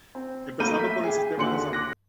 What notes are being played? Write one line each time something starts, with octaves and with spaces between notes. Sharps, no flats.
C4
F#3 A3 A#3 B5 G6 D#7
E5 B6
G4 G#4
D#2 D3 F#4 C6 C#7 F#7
D6 F#6 A#6